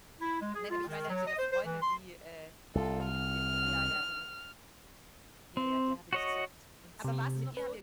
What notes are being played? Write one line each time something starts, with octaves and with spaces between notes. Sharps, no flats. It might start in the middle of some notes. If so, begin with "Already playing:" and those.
E4
G#3
G#4
F4
D#3
F#3
D#5
C5
C5
E3
C6
C2 F4 A4
F6
C4
F#4 C#5 D#5
C3
B4